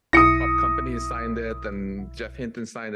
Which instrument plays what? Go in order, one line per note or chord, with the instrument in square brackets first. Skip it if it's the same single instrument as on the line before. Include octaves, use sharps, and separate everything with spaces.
[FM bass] B1 [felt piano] E4 C#7 [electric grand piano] D#6 A#6